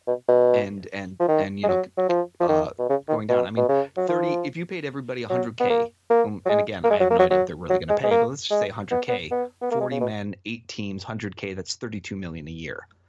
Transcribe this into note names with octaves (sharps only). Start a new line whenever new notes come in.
B2
B2
F3
D#3
G#3
F#3
F#3
F3
F3
D#3
B2
C#3
D#3
B2
B2
C#3
F#3
F3
F#3
B3
A#3
A#3
F#3
G#3
A#3
G#3
F#3
A#3
F#3
F#3
F#3
G#3
G#3
A#3
G#3
B3
B3
B3
B3
A#3
G#3
C#3
B2